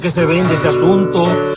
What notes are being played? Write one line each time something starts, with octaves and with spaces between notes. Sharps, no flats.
B2
C#3
B2 D3
D3 F#3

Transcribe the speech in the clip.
que se vende ese asunto.